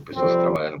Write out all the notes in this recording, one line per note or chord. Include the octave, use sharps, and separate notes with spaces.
F2 C3 G3 C4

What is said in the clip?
pessoas que trabalharam